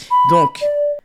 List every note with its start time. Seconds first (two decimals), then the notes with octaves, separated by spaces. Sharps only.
0.11 B5
0.61 D5